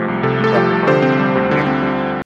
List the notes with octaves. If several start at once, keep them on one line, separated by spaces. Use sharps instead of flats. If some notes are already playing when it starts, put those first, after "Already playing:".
Already playing: C3 F3 A3 G4
C2
C3 A4
A3 A4
F3 G4
C2
D3 G4 C5
C4
G3
D2
D3
C4
G3